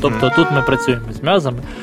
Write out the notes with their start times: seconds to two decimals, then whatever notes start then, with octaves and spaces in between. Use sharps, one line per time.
0.10 B4
0.21 F5
0.31 A#4
0.41 F#4
0.52 A#4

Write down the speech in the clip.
Тобто тут ми працюємо з м'язами.